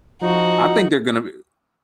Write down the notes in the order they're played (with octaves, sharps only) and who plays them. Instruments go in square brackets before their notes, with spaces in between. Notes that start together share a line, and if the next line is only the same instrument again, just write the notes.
[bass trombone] F3 [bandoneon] D#4 [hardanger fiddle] F#4